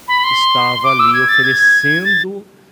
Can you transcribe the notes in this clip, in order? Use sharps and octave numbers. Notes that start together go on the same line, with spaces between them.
B5
C6
D6
E6
G#6
A6
G#6
A6